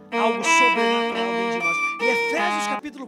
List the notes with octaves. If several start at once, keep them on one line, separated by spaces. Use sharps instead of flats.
A#3
E4
A#3
A#3
D6
A#4
G#3